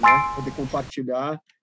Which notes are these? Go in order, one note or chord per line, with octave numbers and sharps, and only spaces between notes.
G#5 C6 E6 A6 C7 D7